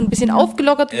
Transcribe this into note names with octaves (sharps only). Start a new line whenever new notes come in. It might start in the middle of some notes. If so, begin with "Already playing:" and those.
G#3
G3
F#3
G#3
A3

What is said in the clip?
ein bisschen aufgelockert wird.